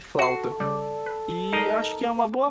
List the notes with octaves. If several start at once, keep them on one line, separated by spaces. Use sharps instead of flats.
F#4 A4 F#5 C7
C#3 G3 D5
B4
G3 D#4 A#4 D#5 C7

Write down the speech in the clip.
flauta. E acho que é uma boa